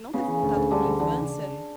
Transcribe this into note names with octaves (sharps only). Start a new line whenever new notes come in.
C#3 B3
E3
D2
D2
D3 G3
D2
D3 E3